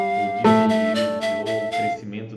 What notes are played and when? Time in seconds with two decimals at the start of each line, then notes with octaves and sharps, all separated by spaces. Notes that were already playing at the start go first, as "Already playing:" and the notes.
Already playing: G3 F5
0.44 A3 E5
0.69 E5
0.95 D5
1.21 E5
1.46 E5
1.71 F5